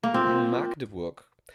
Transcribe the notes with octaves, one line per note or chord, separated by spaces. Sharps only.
A#3
C4 F4